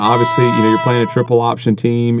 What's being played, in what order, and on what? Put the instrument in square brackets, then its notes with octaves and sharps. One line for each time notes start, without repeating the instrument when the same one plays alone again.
[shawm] E5 [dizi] B5